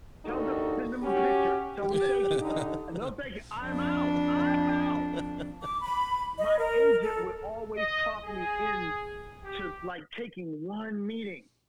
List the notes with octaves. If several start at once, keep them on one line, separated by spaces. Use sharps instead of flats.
D#2 D4 D#4 F#4 A4
C#4 F#4 G4
G4
D3 D#4
F2 D4
D6
B5
D#5
A#4
A4
D#5
G#4
G4